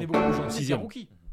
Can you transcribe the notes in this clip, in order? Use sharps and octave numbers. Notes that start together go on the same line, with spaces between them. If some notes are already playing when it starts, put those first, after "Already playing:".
D2 D3 A3 D4 F#4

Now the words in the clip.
On est beaucoup plus gentil, c'est rookie.